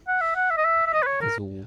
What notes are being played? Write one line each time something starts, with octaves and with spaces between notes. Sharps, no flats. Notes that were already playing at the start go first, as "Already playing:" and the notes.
F#5
E5
F#5
E5
D#5
E5
E5
D#5
B4
C#5
A#4